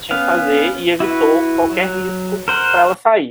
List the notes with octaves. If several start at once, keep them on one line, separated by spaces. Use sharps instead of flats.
B3 C#4 F5
E4 F#4 B4
F#3
A#4 C5 F#5